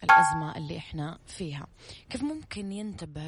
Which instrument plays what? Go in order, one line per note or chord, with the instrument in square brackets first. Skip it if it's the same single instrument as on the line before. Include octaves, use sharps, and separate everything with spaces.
[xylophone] G5 A5 C#6 F6 G#6